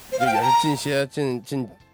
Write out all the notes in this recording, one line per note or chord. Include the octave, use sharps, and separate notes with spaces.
C5
F5
G5
A5
A#5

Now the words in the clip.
就也是近些近近